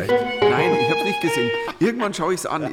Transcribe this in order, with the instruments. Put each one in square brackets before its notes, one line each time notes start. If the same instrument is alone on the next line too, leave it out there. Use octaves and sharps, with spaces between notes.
[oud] B3
[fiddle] F#5
[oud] G#3
[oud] A#3 [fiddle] G#5
[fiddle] A#4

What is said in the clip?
nicht. Nein, ich habe es nicht gesehen. Irgendwann schaue ich es an.